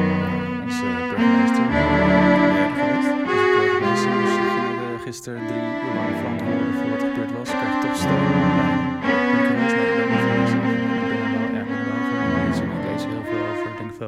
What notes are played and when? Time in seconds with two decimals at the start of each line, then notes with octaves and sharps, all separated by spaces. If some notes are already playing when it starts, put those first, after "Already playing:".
Already playing: F#2 D#3 F#3 B3
0.65 B3
1.17 A#3 C4
1.70 D#2 D3 F#3 D4 E4
2.75 C4 D4
3.27 F#4 G#4
3.79 B2 G#3 F4 G4
5.37 D4 E4
5.90 G2 E3 G3 A#3
6.42 B3 C#4
7.46 C4 D4
7.98 F2 C#3 F#3 C4 D4
9.03 B3 C#4
9.56 A#3 C4
10.09 A#2 G3 A#3
10.62 A#3 C4
11.66 B3 C#4
12.18 F2 C3 E3 A3
12.71 C4 D4
13.23 D#4 F4